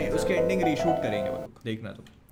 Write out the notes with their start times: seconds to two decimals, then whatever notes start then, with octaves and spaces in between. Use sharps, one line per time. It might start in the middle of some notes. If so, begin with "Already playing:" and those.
Already playing: G2 E3 B4 C5 D#5
0.12 A4 C5
0.26 C5
0.37 B4 D#5
0.62 D#5 F#5
0.79 E5
0.88 D#5 F#5
1.13 C5 E5